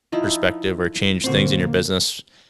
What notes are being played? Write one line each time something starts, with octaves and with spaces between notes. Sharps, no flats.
F3 D#4 E4
A#2 D3 A#3 C4 F#4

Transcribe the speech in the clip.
perspective or change things in your business